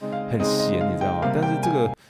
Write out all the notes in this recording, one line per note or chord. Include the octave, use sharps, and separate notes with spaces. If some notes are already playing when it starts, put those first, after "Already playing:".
Already playing: C#3 G#3 C4 D#4 D#5
F5
C#3 G#3 C4 D#4 D#5
D#5
F5
G5
C3 G3 A#3 F5
G5
G#5